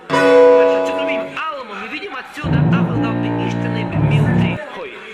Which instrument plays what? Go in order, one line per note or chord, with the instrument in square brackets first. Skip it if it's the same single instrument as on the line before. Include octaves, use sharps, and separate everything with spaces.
[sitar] F#2 B4
[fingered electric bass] C2 F2 B2 D3
A#2 E3 F3
A#1 D4
D#1 A1 D2 D3
D1 A#2 F3